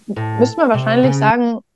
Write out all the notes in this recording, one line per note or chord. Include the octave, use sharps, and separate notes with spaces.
A2
C3
C#3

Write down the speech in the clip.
müsste man wahrscheinlich sagen,